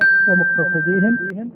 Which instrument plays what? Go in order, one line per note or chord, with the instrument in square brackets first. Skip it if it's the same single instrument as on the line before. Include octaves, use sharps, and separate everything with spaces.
[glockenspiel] G6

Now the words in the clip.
ومقتصديهم